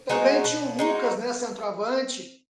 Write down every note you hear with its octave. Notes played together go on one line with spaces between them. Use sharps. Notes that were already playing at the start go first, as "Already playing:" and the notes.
G#3 D#4 F#4
B2
G#3 D#4 F#4